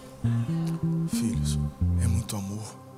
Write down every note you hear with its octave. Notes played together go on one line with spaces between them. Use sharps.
A#2
E3
E3
A#3
D2
F2